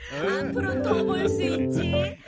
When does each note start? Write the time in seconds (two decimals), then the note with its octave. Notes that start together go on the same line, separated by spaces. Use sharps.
0.23 G3 G4
0.40 A1
0.57 G2 G4
0.68 C5
0.74 C4
0.80 D5
0.90 G3 A4
1.08 A1
1.19 G4
1.25 G2 A4
1.42 C4
1.58 C3
1.75 F1
1.93 D5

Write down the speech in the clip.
앞으로는 더벌수 있지.